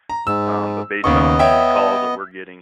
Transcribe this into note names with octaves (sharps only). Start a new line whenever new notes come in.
A#5
G#2 E6
D#2 C#3 B3 D#5 C#6
C#5 E5 G5